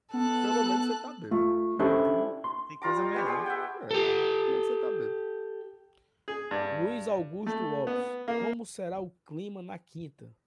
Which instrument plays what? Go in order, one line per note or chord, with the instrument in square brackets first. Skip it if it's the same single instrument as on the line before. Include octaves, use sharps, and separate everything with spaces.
[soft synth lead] B3 [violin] A4 F#6
[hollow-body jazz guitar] A3 F4
C#4 D4 E4 G4 A4 C5
C6
[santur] G3 F4 A#5 D6
G4 D#5
B3 G4 C#5
G4 G#4
E5 F#5 G5
[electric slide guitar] G4 A4
[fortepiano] G#4
G2
A3
B3
A#3